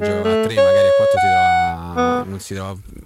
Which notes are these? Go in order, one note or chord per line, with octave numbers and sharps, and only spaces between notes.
G#3
A3
C#5
F#5
B3